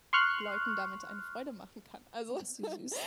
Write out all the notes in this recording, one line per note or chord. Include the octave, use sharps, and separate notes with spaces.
C6 C#6 F6 F#6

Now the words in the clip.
Leuten damit eine Freude machen kann. Also Süß.